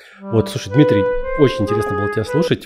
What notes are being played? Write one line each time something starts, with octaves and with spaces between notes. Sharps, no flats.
G3
B4
C5
G#4
B4